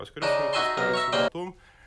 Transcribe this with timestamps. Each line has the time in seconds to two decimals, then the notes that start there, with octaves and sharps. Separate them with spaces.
0.22 C#3 D4 D#4 A5 D6
0.53 D#4 F#4 E5 G#5 A5 C6
0.77 B1 A#4
0.94 E5 A#5 C#6
1.13 D#2 C#3 A#3 C5 D5 G5